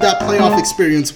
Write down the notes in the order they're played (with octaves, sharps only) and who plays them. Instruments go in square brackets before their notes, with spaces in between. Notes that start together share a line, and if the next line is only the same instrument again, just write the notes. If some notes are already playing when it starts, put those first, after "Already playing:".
[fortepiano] F5
G#1
G#3
A5